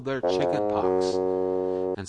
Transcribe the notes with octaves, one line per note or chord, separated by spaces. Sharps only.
F2
F#2
F2
G#2
F#2
F#2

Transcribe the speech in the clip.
they're chicken pox. And